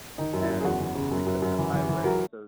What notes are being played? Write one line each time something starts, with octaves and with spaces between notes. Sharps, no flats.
D#3 D#4
F#2
E4
F#2
G#4
E2 F#4
E2
C#3
F#2
F#2
F#2
E3
E3
E3
F#3 A#4